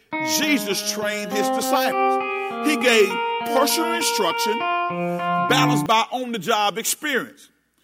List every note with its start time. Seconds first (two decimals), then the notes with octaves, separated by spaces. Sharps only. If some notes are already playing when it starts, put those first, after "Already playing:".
0.13 D#4
0.42 G#3
0.72 G#3
1.02 G#3
1.31 C4
1.62 C4
1.92 G4
2.21 G#4
2.51 A#3
2.81 G#4
3.10 A#4
3.41 A#3
3.70 A#4
4.01 A#4
4.30 A#4
4.60 F4
4.90 F3
5.19 F4
5.49 D3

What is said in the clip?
Jesus trained his disciples. He gave personal instruction balanced by on the job experience.